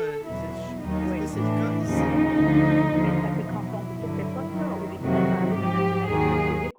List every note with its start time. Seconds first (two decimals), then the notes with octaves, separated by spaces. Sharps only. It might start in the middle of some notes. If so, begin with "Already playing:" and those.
Already playing: A4
0.26 E2 B2 F#3 E4
0.80 D#2 D#3 F#3 D#4
1.32 A2 E3 D4
1.85 D#2 C#3 F3 D#4
2.37 D2 D3 F3
2.90 D#2 D3 F3
3.42 E2 B2 F#3 E4
3.96 G2 D3 F#3
4.48 F#2 D#3 F#3
5.01 F2 C3 D#3 F#3 F#4
5.53 G#2 F3 G4
6.06 D#2 D#3 F#3 G#4